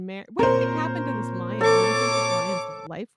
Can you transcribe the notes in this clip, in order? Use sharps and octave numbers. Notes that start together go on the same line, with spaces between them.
A#2 C4 A#4 C5 C#5
A4 C#5 D6